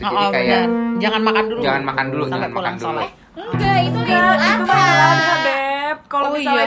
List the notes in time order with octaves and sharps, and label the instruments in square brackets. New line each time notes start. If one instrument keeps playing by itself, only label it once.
[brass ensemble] B4
A#3
A3
G2
C3
[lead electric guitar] B2 E3
A3 D5
C#3 G5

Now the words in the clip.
Oh, Jadi oh, kayak benar. Jangan makan dulu. jangan makan dulu, Sampai jangan makan dulu. sholat. Enggak, itu Enggak, Idul itu mah Idul Adha. Adha, Beb Kalau Oh, misalnya iya.